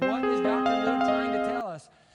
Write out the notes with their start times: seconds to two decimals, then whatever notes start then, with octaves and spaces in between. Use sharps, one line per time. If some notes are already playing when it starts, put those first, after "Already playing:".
0.02 C4 C5
0.23 G#4
0.44 C4 D#5
0.66 F5
0.87 C4 F5
1.01 F5
1.08 D#5